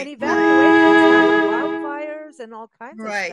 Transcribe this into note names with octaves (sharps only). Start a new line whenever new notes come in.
E4 G#4